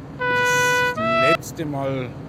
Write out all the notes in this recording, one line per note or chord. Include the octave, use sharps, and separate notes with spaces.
B4
E5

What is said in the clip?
Das letzte Mal